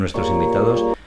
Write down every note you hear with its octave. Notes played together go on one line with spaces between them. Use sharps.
A#2 G3 C#5
A#2 G3